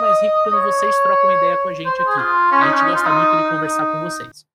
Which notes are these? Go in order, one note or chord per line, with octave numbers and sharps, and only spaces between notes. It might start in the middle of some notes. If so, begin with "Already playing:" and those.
Already playing: D#5
D#5
C#5
C5
G#4
F4
C#4
D#4
C#4
D#4
F4
D#4
D#4